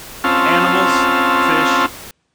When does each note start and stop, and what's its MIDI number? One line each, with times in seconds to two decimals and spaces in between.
0.24 1.86 60
0.24 1.86 61
0.24 1.86 65
0.24 1.86 81
0.24 1.86 88
0.24 1.86 89